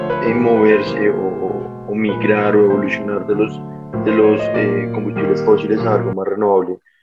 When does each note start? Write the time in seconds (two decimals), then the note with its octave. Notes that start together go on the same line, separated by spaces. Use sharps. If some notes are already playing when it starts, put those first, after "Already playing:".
Already playing: D3 F3 A3 C5 C#5
0.10 B4
0.25 A2 E3 G3 A#3 B4
0.56 B4
0.71 C5
0.86 C#3 E3 G3 A#3
1.48 B2 G#3
2.09 A#2 F3 G#3 B4
2.24 B4
2.39 C5
2.55 B4
2.70 C3 E3 A3 C5
3.32 D3 F#3 A3
3.93 A2 F3 A#3 C5
4.08 C5
4.23 C#5
4.39 D#5
4.54 A#2 F#3 A#3 D5
5.16 D#3 G3 A#3
5.77 A#2 F#3 A#3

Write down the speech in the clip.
eh, moverse o, o, migrar o evolucionar de los, de los eh, combustibles fósiles a algo más renovable